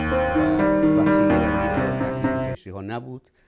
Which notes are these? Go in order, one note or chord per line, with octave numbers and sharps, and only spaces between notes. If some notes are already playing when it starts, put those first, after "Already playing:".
Already playing: D#2
C4
D#3
G3
D#3
G3
D#2
G3
C3
C3
C3